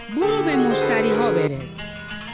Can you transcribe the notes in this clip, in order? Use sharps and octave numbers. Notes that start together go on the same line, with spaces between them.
D3 G4 A4
F#4 G#4
D3 C5
A4 B4
B4
D3 G#4 A#4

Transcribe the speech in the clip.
برو به مشتری ها برس.